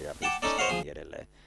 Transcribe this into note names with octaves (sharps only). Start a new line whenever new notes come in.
F#5 G5 A5 D6
C#4 D#4 A4 D5
C5 C#5 D#5 F5 F#5
F3 G#4